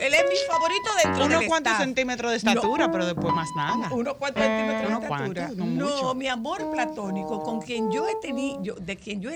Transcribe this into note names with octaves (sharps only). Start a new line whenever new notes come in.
C#5
B5
F#2
A5
E4
G1
B5
B5
A3
D#4
D#3
A4
C#4